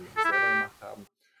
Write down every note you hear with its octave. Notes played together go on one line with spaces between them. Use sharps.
A4
E4
G4